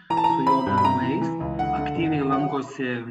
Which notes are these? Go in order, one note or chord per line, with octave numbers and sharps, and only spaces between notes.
E3 A#5
A5
A#5
E3
C4 B5
G2
B5
C3 A#5
E3
E3
C#2
D3 F#5
D3
F#1
D3
F#3 F#5